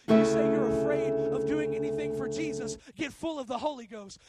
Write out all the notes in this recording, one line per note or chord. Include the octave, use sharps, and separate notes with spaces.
D2 C#3 A3 E4 C5 E5